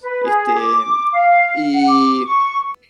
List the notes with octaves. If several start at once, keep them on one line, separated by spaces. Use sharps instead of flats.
B4
G#4
D6
F5
F#5
D6
C#6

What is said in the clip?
Este, y,